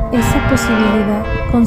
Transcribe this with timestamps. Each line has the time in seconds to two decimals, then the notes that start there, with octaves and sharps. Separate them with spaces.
0.13 A#2 G3 A#3 E4 G4
0.68 D4
1.22 E4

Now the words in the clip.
esa posibilidad con